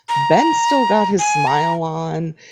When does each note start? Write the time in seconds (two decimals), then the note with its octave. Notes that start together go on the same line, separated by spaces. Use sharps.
0.09 A#5
1.19 G#5
1.47 A#5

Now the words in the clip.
Ben still got his smile on.